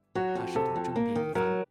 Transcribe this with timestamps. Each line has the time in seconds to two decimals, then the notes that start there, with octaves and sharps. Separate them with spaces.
0.15 F#3 F#4
0.35 F2
0.55 C3 A4
0.76 F2
0.96 A#3
1.15 D#3
1.35 F#3 A#4